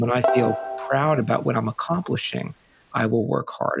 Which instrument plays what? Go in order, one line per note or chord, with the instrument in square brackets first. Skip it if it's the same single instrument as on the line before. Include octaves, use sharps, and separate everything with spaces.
[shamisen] G4 E5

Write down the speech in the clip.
When I feel proud about what I'm accomplishing, I will work hard.